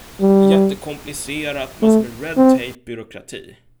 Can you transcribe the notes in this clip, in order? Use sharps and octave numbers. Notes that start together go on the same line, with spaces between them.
G3
A3
C4